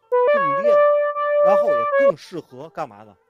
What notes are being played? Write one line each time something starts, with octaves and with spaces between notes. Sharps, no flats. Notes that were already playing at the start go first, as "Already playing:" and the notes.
B4
D5
C#5
D5
D5
D5
C#5